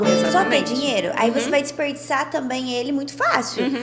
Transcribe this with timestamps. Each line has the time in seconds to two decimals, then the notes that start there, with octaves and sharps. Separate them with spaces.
0.03 D#3 A3 D4 A4 C5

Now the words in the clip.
Só ter Exatamente. dinheiro, aí você Uhum. vai desperdiçar também ele muito fácil,